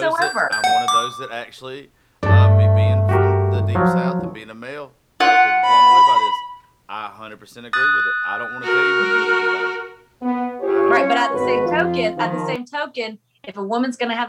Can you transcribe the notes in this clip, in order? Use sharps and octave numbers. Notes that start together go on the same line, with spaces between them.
G6
G6
F#5
D6
G2 A3 D5 A5
F#4 G4 A#4
F3 F#3
F4 F#5
B5
D#6 F#6 A6
F#4 A#4
B3
F4 G4 G#4 C#5
C#4 F4 C#5
G#1 B2 F#4 B4
F2 F4
D#3 F3